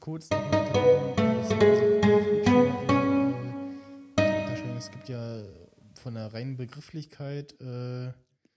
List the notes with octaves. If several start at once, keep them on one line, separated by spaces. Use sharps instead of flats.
D#4
D#4
B3
A3
A3
G#3
G#3
B3
C#4
D#4